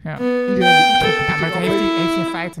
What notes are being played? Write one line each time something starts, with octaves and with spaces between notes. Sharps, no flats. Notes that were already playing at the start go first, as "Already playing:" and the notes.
B3
G5
A4
E4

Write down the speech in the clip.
Ja, Iedereen die iets van ja computers maar dat heeft weet, heeft hij in feite